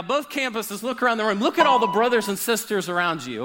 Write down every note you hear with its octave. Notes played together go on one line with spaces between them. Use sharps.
B5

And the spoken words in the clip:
Both campuses, look around the room. Look at all the brothers and sisters around you.